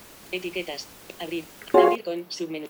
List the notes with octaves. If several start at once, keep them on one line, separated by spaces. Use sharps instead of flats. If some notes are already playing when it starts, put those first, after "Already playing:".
F4 F#4 G#4 C#5 F5